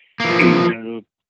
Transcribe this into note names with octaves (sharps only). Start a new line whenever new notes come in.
E3 F3 A#3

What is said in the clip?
ကျွန်တော်တို့